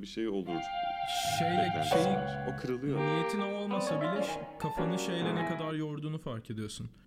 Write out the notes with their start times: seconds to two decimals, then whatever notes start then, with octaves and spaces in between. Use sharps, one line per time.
0.48 F5 G5
1.24 D#1 G#1 D3
1.91 C#2 A#2 B4 C#5 F#5
2.95 A#3 G4
3.71 B3 C4 D5
3.87 A1 C#4 C#5
4.01 F4 E5
4.16 F3 C#4 D5
4.28 D#3 G#5
4.62 A5
4.77 A#3 C#4 D4 F#4 G4
5.20 G#2 B2 D#3 E3 G#3 A3
5.37 E4 G#5 A#6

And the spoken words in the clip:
bir şey olur. Şeyle şeyi var. O kırılıyor. niyetin o olmasa bile kafanı şeyle ne kadar yorduğunu fark ediyorsun.